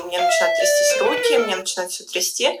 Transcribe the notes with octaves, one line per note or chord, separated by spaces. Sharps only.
F5
E5
D5
C5
B4
B4
A#4
A4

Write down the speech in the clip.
У меня начинают трястись руки, меня начинает все трясти.